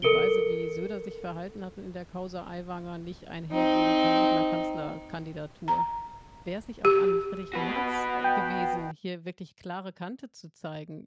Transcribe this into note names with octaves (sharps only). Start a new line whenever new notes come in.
A4 A#4 C#7 D7 G7
C4 D#4
A#5
G4
B3 F#4 B4
G5